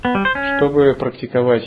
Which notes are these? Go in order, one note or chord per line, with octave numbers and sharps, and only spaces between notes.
B3
G3
C5
C#4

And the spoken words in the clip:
чтобы практиковать